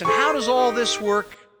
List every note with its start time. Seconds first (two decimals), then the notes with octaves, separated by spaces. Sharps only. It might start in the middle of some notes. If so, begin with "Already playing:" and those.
0.05 G#4 A4 C5 G#5 C#6
0.38 D#5
0.55 D#4 G4
1.03 A#4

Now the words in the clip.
And how does all this work